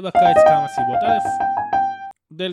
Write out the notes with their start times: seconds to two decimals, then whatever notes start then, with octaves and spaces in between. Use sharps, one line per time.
0.15 F5
0.25 G5
0.36 D#5
0.46 G5
0.78 G5
0.93 F5
1.05 F5
1.09 G5
1.25 G5
1.40 G5
1.57 G#5
1.73 G5